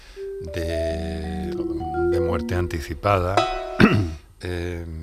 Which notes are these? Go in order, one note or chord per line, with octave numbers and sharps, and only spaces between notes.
G4
D5
E5
F#3
F#3
F4
E4
F#5
F4
B4
A#3
F4
F#4 D#5 E5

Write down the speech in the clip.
de, de muerte anticipada, eh,